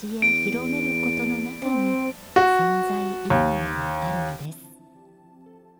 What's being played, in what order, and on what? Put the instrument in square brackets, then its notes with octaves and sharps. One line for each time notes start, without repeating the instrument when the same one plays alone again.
[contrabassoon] E2 [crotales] D7
[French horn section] C4
[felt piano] F#4
D#2